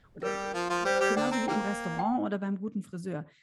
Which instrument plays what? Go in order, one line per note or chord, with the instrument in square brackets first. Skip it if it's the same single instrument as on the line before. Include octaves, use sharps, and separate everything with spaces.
[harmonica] G3 G4 [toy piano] A#4
[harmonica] F3 F4
F3 F4
[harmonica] G3 G4 [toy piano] C5
[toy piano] C5
[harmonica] G3 G4
[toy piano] D5
[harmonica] D3 D4 [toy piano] G5
[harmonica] C4 [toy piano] A#5
[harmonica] D3 G3 A#3 [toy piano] G5
[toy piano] G5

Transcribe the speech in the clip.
Oder genauso wie im Restaurant oder beim guten Friseur.